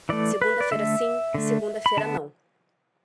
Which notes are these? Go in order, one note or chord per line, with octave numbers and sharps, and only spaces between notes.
E3 A3 D5
B4
D5
D3 A3 E5
D3 A3
B5
D3 B3 A5